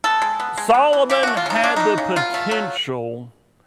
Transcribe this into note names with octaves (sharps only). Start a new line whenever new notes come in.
B3 A4
G#3
B3
G#3
B3
E3
C#3 G4
A3 F#4
F4
C#3 D#4
A3 D4
E3 D#4
C#3
B2 F4
A3
F#3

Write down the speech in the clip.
Solomon had the potential